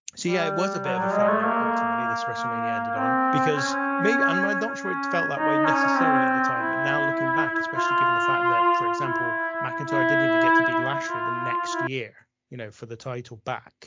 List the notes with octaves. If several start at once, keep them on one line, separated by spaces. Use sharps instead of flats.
G3
F#3
G3
G#3
A3
A#3
A#3
C4
C#4
C#4
D#4
C#4
C4
E4
F4
E4
E4
F4
E4